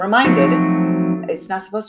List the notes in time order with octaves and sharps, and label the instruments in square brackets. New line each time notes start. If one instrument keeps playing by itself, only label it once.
[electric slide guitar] F3 F#3 A3 C4 D#4 F#4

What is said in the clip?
reminded it's not supposed